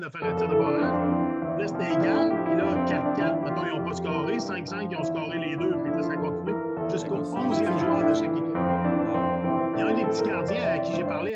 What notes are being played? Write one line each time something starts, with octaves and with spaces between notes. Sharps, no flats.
F2 A4
A4
E3 A4
D4
F2 C4
D4
C4
E3
E2
C3 F3
E4
A2 D4
E4
F3 G4
E4
F2 D4
C4
C3 F3 D4
D4
E2 E4
G4
E3 F4
F2 G4
C3 E3 A#4
G4
G2
F3
E2 E4
C3 E3
E2 E4
D4
D3 F3 E4
F4
F2 A4
E3 A#4
E2 A4
D3 F3
G2 G4
E4
F3 F4
E4
A2 D4
E4
E3
F2 C4
C4
E3 D4
D4
F2 C4
C3 E3 C4
A2 D4
C4
E3 A4
A#4
F2 C5
D5
C3 E3 E5
D5
G2 C5
D5